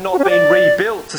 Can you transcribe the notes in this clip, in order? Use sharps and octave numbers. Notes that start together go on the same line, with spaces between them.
F#4
C#4
G4
D5